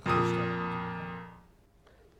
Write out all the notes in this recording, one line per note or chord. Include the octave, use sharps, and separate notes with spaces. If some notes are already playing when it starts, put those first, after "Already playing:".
F2 A#2 D#6